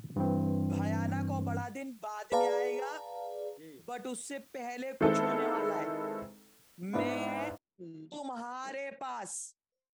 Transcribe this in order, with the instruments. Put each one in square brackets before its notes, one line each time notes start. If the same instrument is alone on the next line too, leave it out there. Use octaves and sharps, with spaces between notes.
[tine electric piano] G2 E3 C4
[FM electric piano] G#4 B4 D5 F5 A5 A#5
[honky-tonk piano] D#3 G#3 C4 E4 A4 B4
G#2 B3 D4 E4